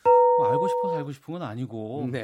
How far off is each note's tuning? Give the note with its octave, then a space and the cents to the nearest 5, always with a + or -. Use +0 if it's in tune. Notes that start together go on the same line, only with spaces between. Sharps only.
B4 +0 A#5 -10